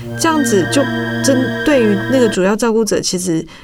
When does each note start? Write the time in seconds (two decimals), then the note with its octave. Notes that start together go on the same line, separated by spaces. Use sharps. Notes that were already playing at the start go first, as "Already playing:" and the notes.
Already playing: A#2
0.10 G6
0.26 A#3 A#6
0.41 A#6
0.57 E4 G#6
0.73 G6
0.89 A#2 G6
1.05 G#6
1.22 A#2 G#6
1.38 G6
1.54 A#3 G6
1.70 G6
1.85 E4
2.07 G#6
2.18 A#2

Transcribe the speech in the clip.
这样子，就针对于那个主要照顾者，其实